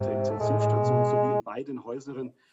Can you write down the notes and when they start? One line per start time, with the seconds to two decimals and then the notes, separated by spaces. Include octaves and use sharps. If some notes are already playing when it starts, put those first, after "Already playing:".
Already playing: G#2 C3
0.30 A3
0.40 A2 G#3
0.60 G#3
0.80 B2